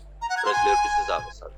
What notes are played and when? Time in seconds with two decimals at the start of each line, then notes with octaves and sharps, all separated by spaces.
0.22 A#5
0.29 F#5
0.37 G#6
0.45 C6
0.53 G#5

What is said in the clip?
o brasileiro precisava, sabe?